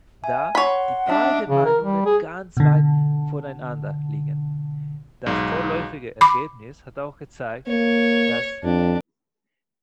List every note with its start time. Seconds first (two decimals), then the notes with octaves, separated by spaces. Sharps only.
0.24 E5 G#5
0.55 C#5 F#5 B5 C6
1.08 D4 D#5 E5 A5
1.49 C#3
1.66 A#4
1.83 G3
2.06 G#4
2.57 B2 D3
5.26 B1 G#2
6.21 B5 D6
7.67 A#3 C#5
8.64 F2 D4